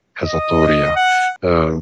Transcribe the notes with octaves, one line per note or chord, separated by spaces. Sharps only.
D#5
F#5